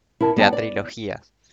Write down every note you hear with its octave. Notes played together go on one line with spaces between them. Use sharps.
E4 A#4 A5
G3 B3 D5 G5 A5
D5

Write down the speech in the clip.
de a trilogías.